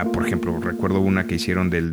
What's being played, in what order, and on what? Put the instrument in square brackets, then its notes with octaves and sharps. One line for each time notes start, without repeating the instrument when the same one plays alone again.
[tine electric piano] A3 A#3 F4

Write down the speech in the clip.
A, por ejemplo, recuerdo una que hicieron del